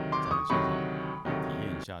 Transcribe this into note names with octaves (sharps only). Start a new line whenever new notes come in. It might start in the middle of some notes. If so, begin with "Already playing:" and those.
Already playing: D2 C3 D#3 F#3
C6 D6
D6
C#6 D#6
D2 C3 D#3 F#3 B5 C#6
D2 C3 D#3 F#3